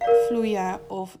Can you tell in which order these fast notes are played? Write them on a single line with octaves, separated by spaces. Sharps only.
F5 D5 A#4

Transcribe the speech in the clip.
vloeien of